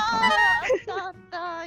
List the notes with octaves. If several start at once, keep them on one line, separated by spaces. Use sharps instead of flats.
B5
D#5
A#5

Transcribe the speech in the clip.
あーあったあった。